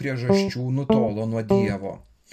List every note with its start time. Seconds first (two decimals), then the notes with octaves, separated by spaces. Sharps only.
0.29 G3
0.90 A3
1.50 G3